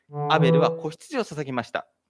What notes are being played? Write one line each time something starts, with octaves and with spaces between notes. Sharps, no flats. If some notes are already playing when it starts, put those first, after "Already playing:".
D3
E3